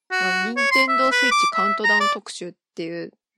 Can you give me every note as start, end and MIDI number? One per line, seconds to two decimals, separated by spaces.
0.11 0.47 66
0.57 0.69 73
0.71 0.83 84
0.88 1.10 76
1.12 1.29 71
1.31 1.48 86
1.54 1.74 76
1.84 2.00 82
2.00 2.11 74